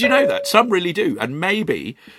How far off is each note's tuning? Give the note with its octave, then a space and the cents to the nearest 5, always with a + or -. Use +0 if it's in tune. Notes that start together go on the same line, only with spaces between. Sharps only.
C#5 +30